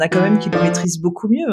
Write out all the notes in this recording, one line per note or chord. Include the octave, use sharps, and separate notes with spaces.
E3 F#4
F3 A4 D5 F5